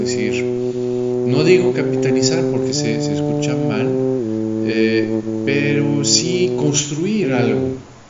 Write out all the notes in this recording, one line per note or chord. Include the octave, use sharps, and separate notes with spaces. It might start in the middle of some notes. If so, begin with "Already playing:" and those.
Already playing: B2
B2
C3
D3
C3
A2
A2
B2
C3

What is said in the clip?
decir, no digo capitalizar porque se, escucha mal, eh, pero sí construir algo.